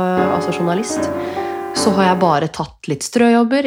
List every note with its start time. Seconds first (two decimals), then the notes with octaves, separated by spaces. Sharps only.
0.17 F#2 D3 G3 F#4 G#4
0.89 D#4
0.96 F#2 D3 G3 E4
1.13 F4
1.25 F#4
1.36 F4 G4
1.76 F#2 D3 G3 G4 A4
2.02 F#4 G#4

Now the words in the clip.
altså journalist, så har jeg bare tatt litt strøjobber.